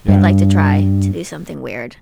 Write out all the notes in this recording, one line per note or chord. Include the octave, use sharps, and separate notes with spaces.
G2